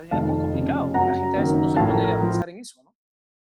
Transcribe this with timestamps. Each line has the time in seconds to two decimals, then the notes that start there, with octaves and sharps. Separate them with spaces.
0.11 F1 F2 D#3 A3 F5 A5
0.53 F1 F2 C#3
0.94 F#2 C#3 F#3 F#5 A#5
1.35 F#1 F#2 D#3 A#3
1.76 A1 A2 F3 A3 F5 A5
1.90 A#4
2.04 A#4
2.20 A2 F3